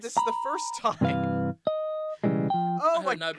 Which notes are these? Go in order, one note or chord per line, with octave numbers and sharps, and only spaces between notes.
A#5 B5
G2 C3 E3 B4 F5
D#5
B1 C#3 E3 G3 G#3
F3 G5